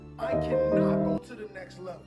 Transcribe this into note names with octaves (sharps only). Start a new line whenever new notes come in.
E5
D#2 D#5
C5
D#3 G3 D#5
E5
E5